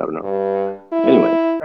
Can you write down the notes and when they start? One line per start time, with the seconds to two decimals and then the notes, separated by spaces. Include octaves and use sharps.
0.23 G2
0.92 E4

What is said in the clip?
I don't know. Anyway.